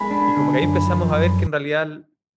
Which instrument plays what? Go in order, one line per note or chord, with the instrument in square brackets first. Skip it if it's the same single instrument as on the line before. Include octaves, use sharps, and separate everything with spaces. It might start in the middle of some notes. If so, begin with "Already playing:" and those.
Already playing: [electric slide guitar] G#3 [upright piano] G#5 B5
[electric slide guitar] D4
D3
F#2
F3
F#2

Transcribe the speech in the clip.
Y como que ahí empezamos a ver que en realidad